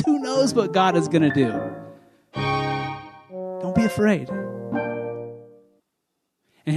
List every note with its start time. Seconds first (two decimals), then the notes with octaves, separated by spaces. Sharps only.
0.04 F#5
0.21 A4
0.35 D#3
0.47 C3
0.61 A4
0.76 C6
0.92 G4
1.04 A#1
1.18 G2
1.30 A6
1.41 F4
1.54 A1
2.36 C#2 G#2 D#4 G5 C#6
3.31 F#3
3.75 C5 F5
4.29 A#2 G3 C5
4.72 A#3 D4 G5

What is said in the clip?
who knows what God is going to do. Don't be afraid. And